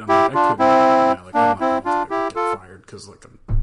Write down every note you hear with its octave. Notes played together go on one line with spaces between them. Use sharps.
E4 G4
D4 F4
C4 E4
A#3 D4
C4 E4
D4 F4
E4 G4
F4 A4